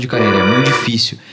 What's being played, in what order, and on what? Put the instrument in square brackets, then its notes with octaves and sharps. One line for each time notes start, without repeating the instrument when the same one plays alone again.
[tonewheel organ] E4 F#4 A#4 B4 D5 D6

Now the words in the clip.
de carreira. É muito difícil.